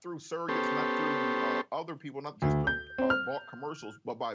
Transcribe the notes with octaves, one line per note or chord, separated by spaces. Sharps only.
B3 C#4 G4 A4 C5
D2
G6
C4
F6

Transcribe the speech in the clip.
through surrogates, not through uh, other people, not just through uh, bought commercials, but by